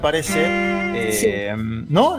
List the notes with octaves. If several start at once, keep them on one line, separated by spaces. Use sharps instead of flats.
G3 F4